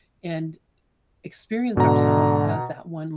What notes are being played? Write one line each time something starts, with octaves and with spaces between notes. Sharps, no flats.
G#2 B2 D3 A#5